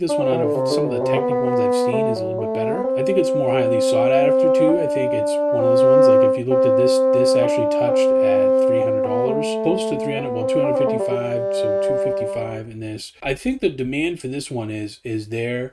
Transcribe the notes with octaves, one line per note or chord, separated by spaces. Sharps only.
D4
C4
E3
D3
C3
D3
B2
C3
B3
B3
B3
A3
F#3
A3
B3
C4
D4
C4
C4
D4
C4
C4
B3
A3
B3
C4
D4
C4
A3
G3
G3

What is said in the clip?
this one out of some of the Technic ones I've seen is a little bit better. I think it's more highly sought after too. I think it's one of those ones like if you looked at this, this actually touched at three hundred dollars, close to three hundred, well two hundred fifty five, so two fifty five in this. I think the demand for this one is is there.